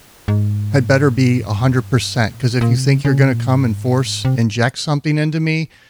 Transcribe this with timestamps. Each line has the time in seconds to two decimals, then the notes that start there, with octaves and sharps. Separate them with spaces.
0.28 G#2
1.45 G2
1.59 F2
1.74 G2
2.32 A#2
2.46 C3
2.61 A#2
2.75 C3
2.90 C#3
3.05 C#3
3.19 C3
3.34 A#2
3.48 G#2
3.63 G2
3.78 G#2
4.25 C3